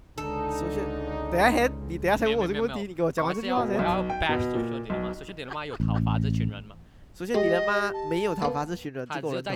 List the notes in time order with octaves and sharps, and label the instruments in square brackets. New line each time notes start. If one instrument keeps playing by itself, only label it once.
[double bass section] C#2 [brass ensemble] D3 D4 D#4 [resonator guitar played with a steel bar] A4
[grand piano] C#6
B2
B1
G5
B2
A#2
B1
[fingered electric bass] A1
[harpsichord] G#3 [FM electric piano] G4 [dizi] D#5
[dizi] A5
[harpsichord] A#3 B3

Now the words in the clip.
？social，等下先，你等下才问我这个问题，你给我讲完这句话先我。要 bash social dilemma，social dilemma 有讨伐这群人吗？Social dilemma 没有讨伐这群人，他只是在。